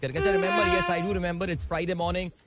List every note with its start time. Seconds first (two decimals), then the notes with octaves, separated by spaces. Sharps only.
0.18 G4
0.47 F4